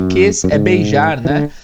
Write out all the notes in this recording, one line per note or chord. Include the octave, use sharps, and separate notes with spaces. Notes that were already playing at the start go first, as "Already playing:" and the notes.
Already playing: F#2
F#2
G#2
E3
D3